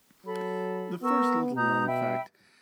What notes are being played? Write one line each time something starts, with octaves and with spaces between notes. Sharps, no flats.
F#3 A4 B5
B3 A#4 C#6 E6
B2 A#5 D#6 G6
E5 G5 B5